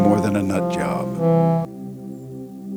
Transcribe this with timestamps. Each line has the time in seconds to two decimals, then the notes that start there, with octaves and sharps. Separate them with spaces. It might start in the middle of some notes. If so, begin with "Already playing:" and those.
Already playing: F3
0.53 F3
1.15 E3